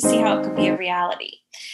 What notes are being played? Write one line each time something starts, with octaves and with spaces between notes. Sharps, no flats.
D#3 G#3 C4 D#4
D#3 G#3 C4 D#4